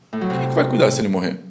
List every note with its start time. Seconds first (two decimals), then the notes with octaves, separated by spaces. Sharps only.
0.13 A2
0.21 F#3
0.30 C3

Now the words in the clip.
Quem é que vai cuidar se ele morrer?